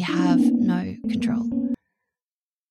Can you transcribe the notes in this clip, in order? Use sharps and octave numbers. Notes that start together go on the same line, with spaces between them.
D4 E4
C#4 D#4
B3 C#4
A#3
A3 B3
A#3
A#3
B3 C#4